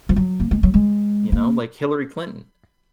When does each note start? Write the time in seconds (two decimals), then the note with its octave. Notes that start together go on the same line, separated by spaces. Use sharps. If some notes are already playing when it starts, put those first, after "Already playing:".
0.09 F3
0.16 F#3
0.40 A#3
0.51 G#3
0.63 F#3
0.74 G#3
1.32 A#3